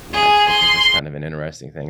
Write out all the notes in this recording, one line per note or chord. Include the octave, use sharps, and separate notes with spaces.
G#4
C6